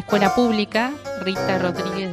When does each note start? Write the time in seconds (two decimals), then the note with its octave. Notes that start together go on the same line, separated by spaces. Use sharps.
0.09 A1 G#2 B3 D#4 A#4
0.25 C5 D5 F5 F#5
0.74 D5
1.05 C#4
1.35 C2 G2 C#4 F#5 A#5
1.75 A1 E3 D5